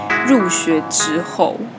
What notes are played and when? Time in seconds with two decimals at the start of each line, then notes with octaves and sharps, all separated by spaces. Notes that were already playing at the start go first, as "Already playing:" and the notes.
Already playing: G#2
0.10 G#3 E4 F#4
0.40 E3
0.71 G#2
1.00 G#3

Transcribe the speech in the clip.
入学之后，